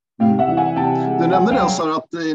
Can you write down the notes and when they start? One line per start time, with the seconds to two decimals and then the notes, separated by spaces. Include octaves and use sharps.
0.20 C3 F5 G5
0.39 E5 F#5
0.48 E3
0.57 F#5 G#5
0.76 C3 G5 A5
1.05 G#3
1.32 F#3 F#5 G#5
1.51 F5 G5
1.61 F#3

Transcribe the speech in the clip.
Mm. Du nämnde det Assar, att